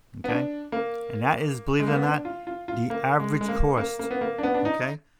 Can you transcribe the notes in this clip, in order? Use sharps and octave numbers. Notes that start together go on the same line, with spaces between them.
B3
D4
A#3
G#3
A#3
B3
D4
F4
F4
F4
A#3
G#3
G#3
A#3
A#3
A#3
B3
A#3
D4
B3
D4
D#4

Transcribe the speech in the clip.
okay? And that is, believe it or not, the average cost, okay,